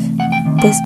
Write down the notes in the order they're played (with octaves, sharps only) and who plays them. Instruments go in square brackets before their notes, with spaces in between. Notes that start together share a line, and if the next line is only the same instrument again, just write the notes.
[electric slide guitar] F2 F#5
G5
C3 D#3
G5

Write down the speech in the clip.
Pues